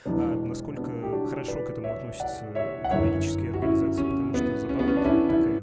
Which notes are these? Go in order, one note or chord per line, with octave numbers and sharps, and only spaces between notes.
E1 E2 B2 F#3 B3 D4
B3 D4
G4
D4 F#4
B4 D5
C#5 E5
D5 F#5
C#5 E5
F#5
G1 F#2 E3 C#5 E5
F#4
C#4 E4
C#4
B3
C#4
B3
C#4
D4
C#4 E4
C#4 E4